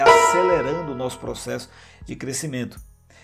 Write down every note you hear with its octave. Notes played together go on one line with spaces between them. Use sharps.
A#4 E5 B5